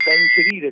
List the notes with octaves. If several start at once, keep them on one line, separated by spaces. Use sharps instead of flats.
C7
B6